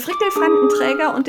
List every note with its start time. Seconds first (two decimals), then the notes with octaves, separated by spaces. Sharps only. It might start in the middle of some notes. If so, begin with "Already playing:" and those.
0.11 D6
0.36 D4 G#4 D#6
0.73 F6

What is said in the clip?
Frickelfandenträger und